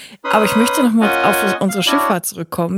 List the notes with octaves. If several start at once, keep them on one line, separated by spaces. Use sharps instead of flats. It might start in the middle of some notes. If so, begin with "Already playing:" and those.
C#4 D#4 B4 B5 C6 D#6
A#3 C#4 F4 D#5 F#5 G#5
F5
C#4 D4 E4 F#4 C#5 D5